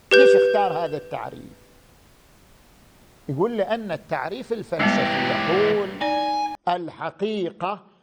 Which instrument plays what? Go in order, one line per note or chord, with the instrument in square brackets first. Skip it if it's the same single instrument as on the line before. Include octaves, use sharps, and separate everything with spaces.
[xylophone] G4 B4 G6
[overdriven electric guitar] E3 G4 [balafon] G3 G#3 B3
[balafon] D#4 D5 [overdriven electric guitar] G#5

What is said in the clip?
ليش اختار هذا التعريف؟ يقول لأن التعريف الفلسفي يقول الحقيقة